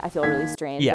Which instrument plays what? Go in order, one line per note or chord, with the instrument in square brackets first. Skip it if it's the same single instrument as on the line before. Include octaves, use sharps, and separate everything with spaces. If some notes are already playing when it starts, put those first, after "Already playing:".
[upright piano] D#2 D#3 G#6 B6